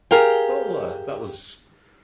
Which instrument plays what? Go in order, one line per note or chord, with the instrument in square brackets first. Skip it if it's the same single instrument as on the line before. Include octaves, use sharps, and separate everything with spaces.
[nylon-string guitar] G4 G#4 A#4 F5 G5